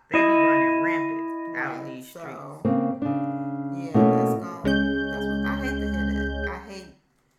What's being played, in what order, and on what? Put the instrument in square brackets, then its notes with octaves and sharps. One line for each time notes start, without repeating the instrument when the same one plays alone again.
[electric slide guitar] E4 D#5
[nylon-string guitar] C#3 A#3 C4
C#3 D4
B2 A3 A#3 C#4 E4
[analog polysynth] C#2 G#3 C#4 G6